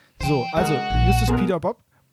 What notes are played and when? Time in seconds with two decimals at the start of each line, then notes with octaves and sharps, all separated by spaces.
0.21 E3 C5 G5
0.57 C#3 G#3 F#4 G#4 A#4
0.90 A#1
1.28 B3 G#4 A#4